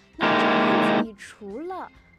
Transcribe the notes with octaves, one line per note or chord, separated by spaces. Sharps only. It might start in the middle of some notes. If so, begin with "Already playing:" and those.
G#3 A#3 D#4 E4 G4